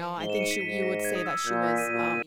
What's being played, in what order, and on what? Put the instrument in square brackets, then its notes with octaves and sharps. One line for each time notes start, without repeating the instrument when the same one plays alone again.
[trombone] G#2 [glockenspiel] G7
[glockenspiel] E7
C#7
D#7
B6
[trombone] G#2 [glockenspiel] B6
[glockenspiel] A#6
G#6
D#6
E6
G#6
[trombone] A#2 [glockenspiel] G6
[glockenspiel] G6
A#6
B6
D#7
[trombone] A#2 [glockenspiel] D#7
[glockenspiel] D#7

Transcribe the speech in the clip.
know, yeah, I think she you would say that she was um,